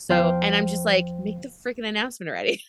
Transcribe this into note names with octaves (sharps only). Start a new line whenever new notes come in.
E2 F3 C5 F5 G5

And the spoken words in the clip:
So, and I'm just like, make the freaking announcement already.